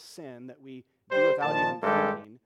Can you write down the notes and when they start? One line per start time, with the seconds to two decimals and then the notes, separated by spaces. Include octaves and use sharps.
1.11 G3 C5
1.42 A#2 D#3 F3 A5
1.83 G2 D#3 G#3 G4 A4